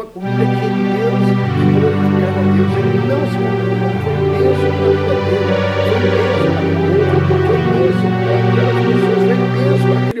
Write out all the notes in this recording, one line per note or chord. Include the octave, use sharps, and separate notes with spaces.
B2 G3 G4
G2 D3 G3 F#4
A#2 F#3 G4
F#2 D3 G3 G4
G4 B4
G2 F#3 B4 D5
A#4 C#5
G4
F#2 C#3 E3
F#4
A#2 F#3
G4
F#4 A#4
B2 F#3 G4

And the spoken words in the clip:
a comida que Deus, que glorificava a Deus. Ele não se contaminou. Foi benção para a vida dele, foi benção para o povo, foi benção para aquelas pessoas, foi benção para aquele